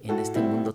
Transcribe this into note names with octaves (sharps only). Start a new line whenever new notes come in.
A2 F#4 A4
G3 C4 E4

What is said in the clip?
en este mundo